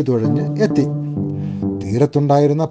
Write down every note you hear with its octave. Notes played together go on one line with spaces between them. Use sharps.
D3
D3
G2
G2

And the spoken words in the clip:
തുഴഞ്ഞ് എത്തി. തീരത്തുണ്ടായിരുന്ന